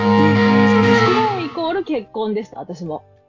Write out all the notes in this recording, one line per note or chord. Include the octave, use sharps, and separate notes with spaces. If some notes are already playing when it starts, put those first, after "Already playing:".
Already playing: G#2 A#4
G#2
A4
G#2 A#4
A#2 A4
B2